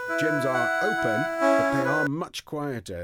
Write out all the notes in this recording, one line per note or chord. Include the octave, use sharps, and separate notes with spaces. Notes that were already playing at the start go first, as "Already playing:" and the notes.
Already playing: B4
E4
F#5
E4
C#4
B4